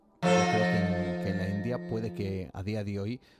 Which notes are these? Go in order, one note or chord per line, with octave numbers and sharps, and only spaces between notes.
F3 D#4 A4